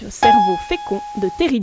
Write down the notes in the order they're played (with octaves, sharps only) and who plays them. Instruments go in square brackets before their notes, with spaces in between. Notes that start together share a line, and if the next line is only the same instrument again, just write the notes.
[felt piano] G#5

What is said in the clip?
cerveau fécond de Terry